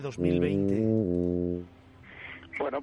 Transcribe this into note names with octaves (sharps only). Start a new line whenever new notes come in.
F2
G2
A2
F2